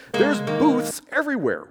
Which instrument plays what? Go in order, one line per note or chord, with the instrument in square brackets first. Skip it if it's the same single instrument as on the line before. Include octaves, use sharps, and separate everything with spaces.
[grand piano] G#3 [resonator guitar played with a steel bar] A#3
[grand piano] D#3 [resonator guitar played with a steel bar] A#3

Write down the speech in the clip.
There's booths everywhere.